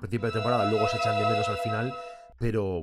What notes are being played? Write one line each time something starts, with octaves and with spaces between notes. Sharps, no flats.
B4 E5 F5 E6